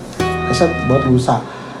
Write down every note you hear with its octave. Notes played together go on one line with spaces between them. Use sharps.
E2 F#4 D#5 D#6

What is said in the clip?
Keset buat lusa.